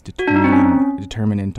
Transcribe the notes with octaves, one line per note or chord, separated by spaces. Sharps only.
F#4
D4
D#4
C4
C#4